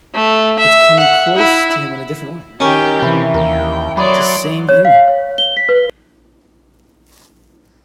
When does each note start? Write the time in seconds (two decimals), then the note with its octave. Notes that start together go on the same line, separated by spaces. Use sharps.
0.14 A3
0.59 E5
0.99 F#5
1.37 E4
2.60 D#3 C#4 G4 A#4 G5
3.02 C3 E3 E4
3.34 D#2 A#4 G5
3.97 F#3 C#5 D5 B5 C6 D6 D#6
4.69 C#5
4.85 F5
5.08 C#5
5.38 G7
5.57 B6
5.69 B4